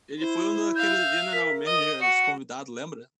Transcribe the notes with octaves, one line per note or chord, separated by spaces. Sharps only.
E4 C5
E5 F5 G6
A#4 B6
D#5 D#6
F#4 F#5 C#7